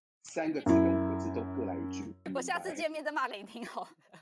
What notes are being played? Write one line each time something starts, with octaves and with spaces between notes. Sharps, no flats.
F#2 E4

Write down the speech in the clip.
三个字跟五个字都各来一句。我下次见面再骂给你听好了。